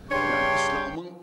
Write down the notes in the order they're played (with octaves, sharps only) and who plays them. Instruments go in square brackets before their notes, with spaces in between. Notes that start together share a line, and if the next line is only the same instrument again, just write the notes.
[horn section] G2 C#3 D4 C#5 G5 C6